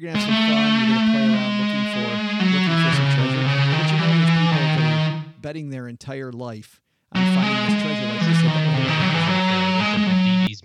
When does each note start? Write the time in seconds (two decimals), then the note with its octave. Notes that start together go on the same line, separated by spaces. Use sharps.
0.15 G#3
0.29 A3
1.34 G#3
2.40 F#3
2.67 E3
2.93 C#3
3.19 C3
3.46 C#3
3.72 D#3
3.99 E3
4.52 D#3
4.78 D#3
7.16 F#3
7.42 G#3
7.69 G#3
8.21 E3
8.48 D#3
8.74 C3
8.88 D#3
9.02 F#3
9.09 D#3
9.14 E3
9.27 F#3
9.80 G#3
9.97 G#3
10.07 F#3